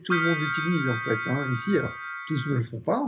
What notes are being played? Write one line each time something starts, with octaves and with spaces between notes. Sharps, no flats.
C#6 D#6 F6 G6 B6 C#7